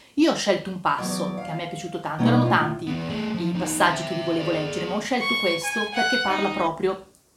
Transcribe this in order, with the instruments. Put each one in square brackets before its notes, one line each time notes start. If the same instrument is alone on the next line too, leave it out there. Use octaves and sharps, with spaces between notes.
[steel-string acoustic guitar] E2 G#2 F#3 D5
F5
B2 G3 A#3 C#4 D#4
A2 F4
[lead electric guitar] E2 B3
A3 G#4
F3
E2 D#4
C5 E5
G#4 D5
[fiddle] C#6
G#5
F#5
D#4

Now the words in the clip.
Io ho scelto un passo che a me è piaciuto tanto, erano tanti i passaggi che vi volevo leggere, ma ho scelto questo perché parla proprio